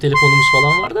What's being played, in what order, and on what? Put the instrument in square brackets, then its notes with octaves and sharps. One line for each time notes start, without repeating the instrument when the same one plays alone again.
[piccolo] C6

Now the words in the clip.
telefonumuz falan vardı